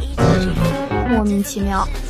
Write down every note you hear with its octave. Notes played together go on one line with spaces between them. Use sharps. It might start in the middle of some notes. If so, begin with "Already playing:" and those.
A1 F#2 C3 F#3 A#3 D5
F#3
A1 C5
C#4
G#2 F#4
B3 B4